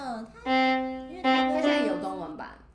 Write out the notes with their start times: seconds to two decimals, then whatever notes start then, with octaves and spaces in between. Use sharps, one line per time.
0.47 C4
1.25 C4
1.63 D4